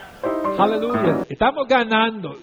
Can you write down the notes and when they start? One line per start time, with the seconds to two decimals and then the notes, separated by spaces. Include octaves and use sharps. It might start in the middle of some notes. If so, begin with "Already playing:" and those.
0.23 D#4 E4 G4 C5
0.44 G3 C6
0.58 C4 D#4 F4
0.73 D4
0.90 A2 D#6
1.04 E3 F#3 G3 A#3 C#4 D#4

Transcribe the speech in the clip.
Aleluya. Estamos ganando.